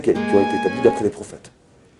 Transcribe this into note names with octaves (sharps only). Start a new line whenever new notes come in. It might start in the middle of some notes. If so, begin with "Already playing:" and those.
G#3 A#3 G#5
C#4